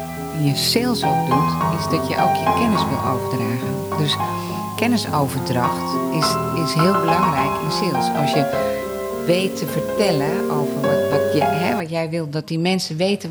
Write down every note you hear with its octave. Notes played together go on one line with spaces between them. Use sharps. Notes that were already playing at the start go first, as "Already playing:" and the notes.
Already playing: E2 E5 G5
C#3
E1
C#3
E3 G5 A#5
E2 G#5 C6
G1 A#5 C#6
C3
G1 G5 A#5
F2 G#5 C6
G#1 A#5 C#6
G3
C4
G2
G#1 A#5 C#6
C#6
F3 G#5 C6
G#1
G#2
F2
F3
C4 A#5 C#6
C3
E1 C6 E6
C3
G3 C6 E6
C6 E6
E2 G#5 C6
A#5 C#6
C2 G#5 C6
F3
A#3 G5 A#5
E5 G5
C3
C#5 F5
C#2 C5 E5
G3
A#3
C#3
C#2 C5
C5
G3
A#3
C3
G2 C#5
G#3 C#5
G2 F5 G#5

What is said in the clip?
in je sales ook doet, is dat je ook je kennis wil overdragen. Dus kennisoverdracht is, is heel belangrijk in sales. Als je weet te vertellen over wat, wat, je, hè, wat jij wil, dat die mensen weten